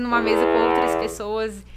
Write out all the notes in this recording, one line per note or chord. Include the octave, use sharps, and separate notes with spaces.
E2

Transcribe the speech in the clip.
numa mesa com outras pessoas.